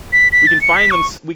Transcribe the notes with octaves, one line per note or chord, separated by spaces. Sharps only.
B6
B6
A6
C#7
B6
C#6